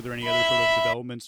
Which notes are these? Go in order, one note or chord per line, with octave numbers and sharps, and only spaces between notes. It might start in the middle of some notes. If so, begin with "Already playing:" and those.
E5 B5